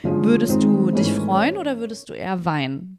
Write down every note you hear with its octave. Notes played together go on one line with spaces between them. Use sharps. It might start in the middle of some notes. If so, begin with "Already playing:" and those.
D3 F3 G#3 C#4
D#3 G#3 C4
G#2 E3 A3 C#4 E4